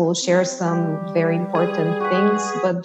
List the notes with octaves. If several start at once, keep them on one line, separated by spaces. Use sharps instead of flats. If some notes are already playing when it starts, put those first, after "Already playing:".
C4
G3 G4
G#4
F#4 B4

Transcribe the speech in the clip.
will share some very important things, but